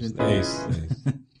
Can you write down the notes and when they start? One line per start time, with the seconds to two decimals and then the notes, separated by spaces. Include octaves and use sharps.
0.19 C#4 E4 F4 G#4 B4 D#5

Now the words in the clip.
então... É isso. É isso.